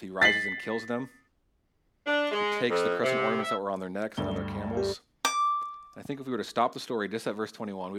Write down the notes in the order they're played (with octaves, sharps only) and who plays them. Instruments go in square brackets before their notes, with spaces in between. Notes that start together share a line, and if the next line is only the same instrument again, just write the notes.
[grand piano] A6 B6 C7 F#7
[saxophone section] D4
G#3
F2
C3
E5
[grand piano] D2 G2 G7
[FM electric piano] G4
[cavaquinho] D6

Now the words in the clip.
He rises and kills them. He takes the crescent ornaments that were on their necks and on their camels. And I think if we were to stop the story just at verse 21, we